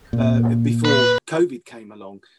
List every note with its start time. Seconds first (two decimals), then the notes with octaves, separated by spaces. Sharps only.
0.13 A#2
0.85 B4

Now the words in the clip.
uh, before COVID came along,